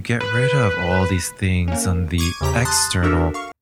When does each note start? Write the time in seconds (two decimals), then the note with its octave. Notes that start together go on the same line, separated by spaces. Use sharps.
0.20 B4
1.68 A#3 C#4
2.18 C#6 D6 G#6 D#7
2.41 E2 C#3 G4 A#5 B6
2.65 A5 C6 D#6 F#6 A6
3.03 D4 F#4 A4 A#4 E5
3.34 F5 C#6